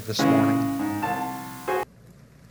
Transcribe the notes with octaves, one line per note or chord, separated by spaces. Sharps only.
C#3 E3 G#3
G#2
C2 A5
F#4 G#4 C5 G#5